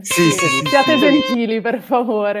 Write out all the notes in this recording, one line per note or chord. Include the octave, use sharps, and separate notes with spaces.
C5
C#5
C5